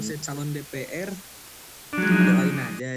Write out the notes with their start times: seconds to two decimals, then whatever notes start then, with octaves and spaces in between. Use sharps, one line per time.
1.93 D4
1.98 F#3
2.02 G#3
2.07 F3
2.12 D#4